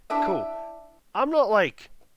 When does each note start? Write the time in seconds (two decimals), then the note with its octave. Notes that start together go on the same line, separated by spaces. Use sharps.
0.10 D4 E4 E5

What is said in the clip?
cool. I'm not like